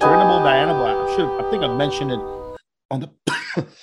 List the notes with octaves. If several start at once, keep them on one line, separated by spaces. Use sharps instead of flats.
B3 D#4 G4 G#5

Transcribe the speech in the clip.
Turinabol and Dianabol. I should I think I've mentioned it on the